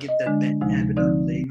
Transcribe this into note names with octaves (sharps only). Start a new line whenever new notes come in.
D#5
D3 G#3 D4
D2 C3 F3 G#3 D#4
D3 F3 C4 D#4 D5